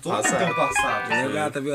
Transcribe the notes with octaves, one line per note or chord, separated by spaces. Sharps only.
D#4 F4 F#4
B4 D6
G#5 C6
B3 G4 C5
F3 F#3 D5 A5 A#5
A#3 D4 D#4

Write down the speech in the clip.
Todo mundo Passado. tem um passado. Ela é gata, viu?